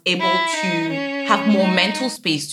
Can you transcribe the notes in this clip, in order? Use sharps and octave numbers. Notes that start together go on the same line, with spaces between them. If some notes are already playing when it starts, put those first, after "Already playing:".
E4
D#4
C#4
D#4